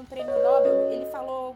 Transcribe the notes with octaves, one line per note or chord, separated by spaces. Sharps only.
D#5
C#5
B4
C#5
C#4 F#4 A4 D#5